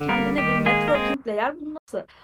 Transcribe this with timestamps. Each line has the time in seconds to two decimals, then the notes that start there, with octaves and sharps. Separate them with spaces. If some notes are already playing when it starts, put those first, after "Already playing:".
Already playing: D3
0.09 G3 A#3 A#4
0.38 D#3 G4
0.66 G#3 A#3 G#4
0.88 A#4
0.94 G#3 C4 G#4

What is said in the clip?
kendine bir networkingle yer bulması,